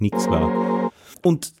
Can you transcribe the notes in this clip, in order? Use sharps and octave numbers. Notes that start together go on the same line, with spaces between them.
F#3 A#3 C#4 G#4 A#4 C5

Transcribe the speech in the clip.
nichts war. Und